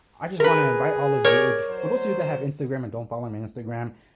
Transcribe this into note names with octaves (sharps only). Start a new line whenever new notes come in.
G#4 A#4 B4
A#4 C#5 D5
F#3 C5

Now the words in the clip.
I just want to invite all of you, if for those of you that have Instagram and don't follow me on Instagram,